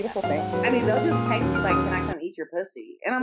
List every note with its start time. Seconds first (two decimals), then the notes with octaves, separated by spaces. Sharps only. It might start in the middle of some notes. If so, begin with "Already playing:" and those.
0.23 G#2 F#3 F5
0.38 F#5
0.53 G#2 F#3 B4
0.67 A#4
0.82 A#2 G#3 B4
0.96 F5
1.11 A#2 D#6
1.16 G#3
1.26 D#6
1.41 D#2 C#3 F#3
1.55 F6
1.70 D#2 C#3 F#3 D#6